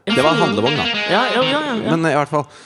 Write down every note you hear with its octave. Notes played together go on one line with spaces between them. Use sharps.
A#3
A#3
B3
A#3
G#3
D#3